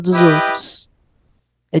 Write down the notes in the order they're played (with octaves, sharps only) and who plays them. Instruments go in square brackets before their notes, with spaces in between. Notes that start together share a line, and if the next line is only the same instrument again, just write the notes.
[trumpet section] E4 G4 B4 D#5 G5